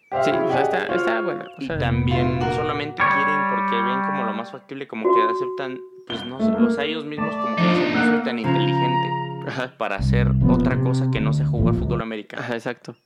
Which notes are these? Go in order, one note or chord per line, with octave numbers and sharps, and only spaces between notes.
G4 C5 E5 F5
F#3 C#4 E4 G#4 C#5
G4 G#4 D5 D#5 F#5 G#5
F4 F#4 C5 C#5
F1 A#2 B3
A3 F4
A#3 F#4 A#4
G3 C#5
F#4
G7
A3
A#3
A3 D5 A5
F3 D4 D#4
A#3 F#5 E6 F#6
C#3 F3 A#5
C2
E1 A#2 F3 B3
C3
D2
D1 A1 A#2 F3
C#2 F#3